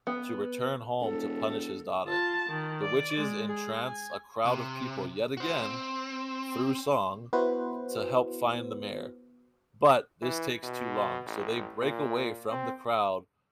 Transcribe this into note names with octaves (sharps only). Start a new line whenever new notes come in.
B3
E1 A4
F4 A5
D#3
D5
G#3
G#4
G#5
C3
F#4 C5
C4
B3 E4 F#4 B4 C5
E3
B2
A1
A#2
C4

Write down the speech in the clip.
to return home to punish his daughter. The witches entrance a crowd of people yet again through song to help find the mayor. But this takes too long, so they break away from the crowd